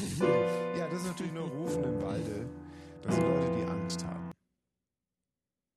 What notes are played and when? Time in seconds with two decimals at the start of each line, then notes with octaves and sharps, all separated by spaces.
0.20 F3 B3 F4 B4 D5
1.64 E2 D3 F3 B3
3.08 F2 E3 B3 F4